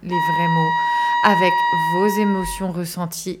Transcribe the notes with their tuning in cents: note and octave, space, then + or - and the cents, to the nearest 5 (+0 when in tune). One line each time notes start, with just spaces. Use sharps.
A#5 +40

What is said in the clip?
les vrais mots, avec vos émotions ressenties,